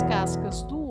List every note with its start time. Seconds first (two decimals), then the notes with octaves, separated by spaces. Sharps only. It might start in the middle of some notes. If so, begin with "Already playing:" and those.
Already playing: E2 B2 F#3 B3 A4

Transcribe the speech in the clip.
cascas do